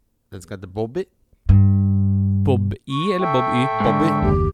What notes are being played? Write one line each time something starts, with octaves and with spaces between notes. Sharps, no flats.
G2
C#6
A4 E5 G5
G#2 D3
F#1 D#2 G4